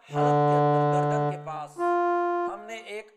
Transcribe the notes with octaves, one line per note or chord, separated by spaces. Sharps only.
D3
F4